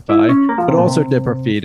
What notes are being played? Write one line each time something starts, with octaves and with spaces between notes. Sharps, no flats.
E4
C#4
A#3
F3
C3
A#2
C3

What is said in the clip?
fi, but also dip our feet